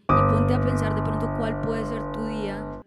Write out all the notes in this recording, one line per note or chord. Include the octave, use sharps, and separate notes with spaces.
G1 D6 D#6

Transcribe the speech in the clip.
Y ponte a pensar de pronto cuál puede ser tu día